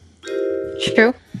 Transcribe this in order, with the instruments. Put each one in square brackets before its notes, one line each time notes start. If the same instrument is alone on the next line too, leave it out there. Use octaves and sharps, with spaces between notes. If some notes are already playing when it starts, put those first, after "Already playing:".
[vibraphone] E4 F4 G4 A#4 C5 D#5